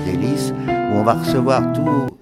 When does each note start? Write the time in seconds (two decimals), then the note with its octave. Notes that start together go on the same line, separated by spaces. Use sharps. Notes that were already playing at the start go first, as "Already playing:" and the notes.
Already playing: D3 A4
0.08 C3
0.23 G3
0.38 C3
0.53 C3
0.67 B3 F4 F5
0.83 B3
0.97 B3
1.12 E3
1.27 B2 E4 E5
1.42 B2
1.57 B2 E4 E5
1.73 B2
1.86 C3 B4 B5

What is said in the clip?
d'Hélice, où on va recevoir tous